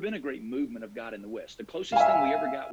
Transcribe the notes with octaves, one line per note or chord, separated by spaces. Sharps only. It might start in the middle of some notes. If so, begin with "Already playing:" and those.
E5 F5 G#5